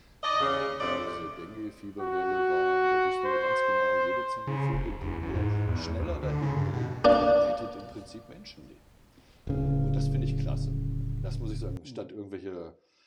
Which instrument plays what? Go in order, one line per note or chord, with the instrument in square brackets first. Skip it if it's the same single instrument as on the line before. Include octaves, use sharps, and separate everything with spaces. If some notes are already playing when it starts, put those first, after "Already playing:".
[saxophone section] D5 D#5
C#3
F2 A2 C3 D4 D5
[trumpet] F#4
C5
[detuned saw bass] C#3
F1
E2
E2
G#2
E2
D2
D3
C#3
G2
B2
[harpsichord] A#3 D4
[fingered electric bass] D1 C#3